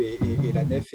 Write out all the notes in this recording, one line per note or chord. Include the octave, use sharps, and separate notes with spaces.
F#2 A#3 D4
C3 E3 A#3 C#4
C#3 E3 F3
D#2 A2 D#3